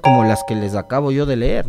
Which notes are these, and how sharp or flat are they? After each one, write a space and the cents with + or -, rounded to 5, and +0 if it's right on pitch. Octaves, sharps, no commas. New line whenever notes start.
C#5 +5 G5 +0 A#5 +0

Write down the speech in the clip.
como las que les acabo yo de leer,